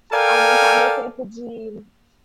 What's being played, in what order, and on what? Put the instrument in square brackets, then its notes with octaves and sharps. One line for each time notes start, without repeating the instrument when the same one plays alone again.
[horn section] A4 A#4 D5 F5 G5 G#5